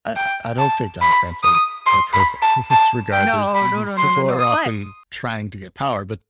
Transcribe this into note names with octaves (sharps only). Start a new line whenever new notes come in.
G5
A5
B5
D#6
C6
B5
A5
A5
G5
B5
C6
D#6